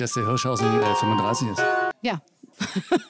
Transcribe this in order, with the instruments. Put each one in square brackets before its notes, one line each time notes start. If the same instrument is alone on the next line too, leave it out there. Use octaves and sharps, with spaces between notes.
[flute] D6
[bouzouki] G4 G#4
[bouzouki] F#4 C5 [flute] A#5
[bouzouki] G#3 F4 F#4 [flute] F#6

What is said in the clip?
dass der Hirschhausen äh, 35 ist. ja,